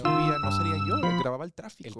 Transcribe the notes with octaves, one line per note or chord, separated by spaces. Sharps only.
D#3 F4 E6
G2
F3 B5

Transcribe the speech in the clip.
subía, no salía yo, grababa el tráfico.